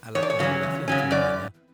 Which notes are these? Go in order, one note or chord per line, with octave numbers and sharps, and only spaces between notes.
E2 C#5
D5
C#5
C#3 F#3 C#4
E2
C#3 F#3 C#4
F#2 D5